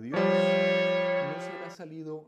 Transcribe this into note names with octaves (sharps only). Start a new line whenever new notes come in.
F3 G3 C#5